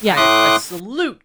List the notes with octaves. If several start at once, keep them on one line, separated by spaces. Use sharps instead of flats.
A2 A3 C6 D6 D#6 F#6